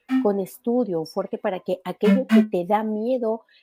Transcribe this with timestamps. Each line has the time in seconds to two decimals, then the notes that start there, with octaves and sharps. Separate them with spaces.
0.09 C4
2.05 G3
2.30 A3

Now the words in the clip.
con estudio. Fuerte para que aquello que te da miedo